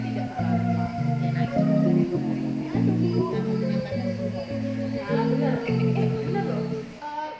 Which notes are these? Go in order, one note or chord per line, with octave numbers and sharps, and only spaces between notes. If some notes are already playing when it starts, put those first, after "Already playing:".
Already playing: A#2 A3 C4 F#5
A2 F3 A#3 F5
C3 D#3 A#3
C#5
D#3 F#3 A3 C4 D#5
F4
C#3 A3 C4 D#4
A#2 F3 A#3 C#4
D#4
F4
A4
F#4
C#3 F#3 A3 A4
C5
A2 F#3 A#3 C#5
A2 A3 C4
D#3 A3 C4 A#4
A#4
C3 F3 A#3 A4
C#3 F3 A#3